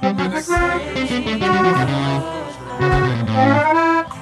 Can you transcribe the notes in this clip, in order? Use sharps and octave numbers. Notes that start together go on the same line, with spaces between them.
G3 C4
F#3 C#4
D#4
F4
C4
B3
A3
G3 F#4
G3
F3
C3
C#3
C#3 F#4
C#3
C3
B2
A#2
A2
C4
C#4
D4
D#4
E4